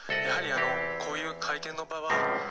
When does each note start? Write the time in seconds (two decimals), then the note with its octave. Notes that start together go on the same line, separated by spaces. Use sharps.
0.09 C2 A4 D#5 F#5
0.56 E2 E3 C4 G4
2.10 C#2 F#2 A2 F3 G3 C4